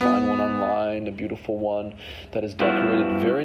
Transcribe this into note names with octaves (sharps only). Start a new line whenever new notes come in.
B3
G2 F3 B3 E4 F#4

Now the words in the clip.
find one online, a beautiful one that is decorated very